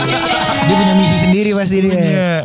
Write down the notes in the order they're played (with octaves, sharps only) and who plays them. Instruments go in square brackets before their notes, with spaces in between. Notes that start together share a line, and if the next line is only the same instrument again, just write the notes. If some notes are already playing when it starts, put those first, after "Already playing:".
Already playing: [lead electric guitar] E4
[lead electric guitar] D#4 [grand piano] F#5
[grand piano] D#5
[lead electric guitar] C#4
[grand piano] G#5
[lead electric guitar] D#4 [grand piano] A5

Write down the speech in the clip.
dia punya misi sendiri pasti dia.